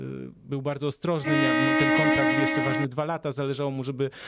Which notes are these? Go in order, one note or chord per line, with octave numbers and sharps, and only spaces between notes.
C#4 D#4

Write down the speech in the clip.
był bardzo ostrożny, miał, ten kontrakt jeszcze ważny dwa lata, zależało mu, żeby